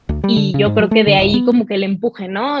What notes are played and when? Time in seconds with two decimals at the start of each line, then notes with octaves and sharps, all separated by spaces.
0.09 D2
0.24 G3
0.37 D3
0.54 C#3
0.66 G#2
0.79 F#3
0.91 A3
1.07 D3
1.19 D1
1.34 B3